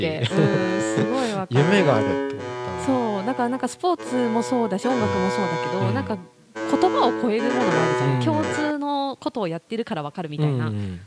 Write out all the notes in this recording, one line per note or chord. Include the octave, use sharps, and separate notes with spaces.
A2
B2
C#3
B2
A2
B2
C#3
B2
A2
C#3
B2
A2
B2
A2
B2
B2